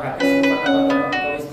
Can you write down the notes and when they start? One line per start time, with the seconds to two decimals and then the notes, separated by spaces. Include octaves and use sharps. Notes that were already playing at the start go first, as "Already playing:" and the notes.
0.20 C#4 B4
0.43 B4
0.66 C#4 F#5
0.90 B3
1.12 F#4